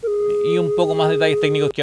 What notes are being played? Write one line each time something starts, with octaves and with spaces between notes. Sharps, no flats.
A#4
G#4
G#4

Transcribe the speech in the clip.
y un poco más detalles técnicos que